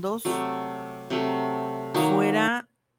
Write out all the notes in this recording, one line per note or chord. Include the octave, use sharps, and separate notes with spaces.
C3 F#3 A3
C3 F#3 A3
D#3 F#3 A#3 D#4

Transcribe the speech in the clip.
dos fuera